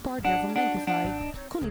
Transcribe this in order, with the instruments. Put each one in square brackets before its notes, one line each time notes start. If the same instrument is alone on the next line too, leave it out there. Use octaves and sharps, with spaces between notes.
[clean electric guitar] D4 [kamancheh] F#5
[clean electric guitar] D4 [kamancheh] F#5
[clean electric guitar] D4 [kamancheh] F#5